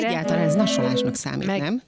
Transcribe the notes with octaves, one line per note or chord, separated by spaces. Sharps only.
G#3 B3 D5
D5
A3 C4 E5
D5
B4
B4